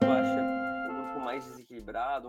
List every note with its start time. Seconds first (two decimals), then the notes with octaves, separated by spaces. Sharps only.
0.01 C4 F5
0.89 A4